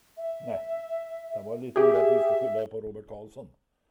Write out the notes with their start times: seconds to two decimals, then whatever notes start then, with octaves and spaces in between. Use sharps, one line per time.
0.17 E5
1.76 G4 G#4 E5